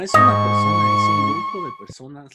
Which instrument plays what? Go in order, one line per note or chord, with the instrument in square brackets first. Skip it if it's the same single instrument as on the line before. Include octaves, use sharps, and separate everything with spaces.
[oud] G#2 [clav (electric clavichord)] D#5 [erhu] C#6